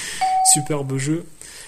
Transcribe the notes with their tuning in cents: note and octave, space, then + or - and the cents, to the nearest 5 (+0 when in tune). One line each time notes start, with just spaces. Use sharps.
F#5 +30